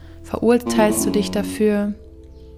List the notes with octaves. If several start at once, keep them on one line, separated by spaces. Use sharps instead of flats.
A#2
E2
A2
F#2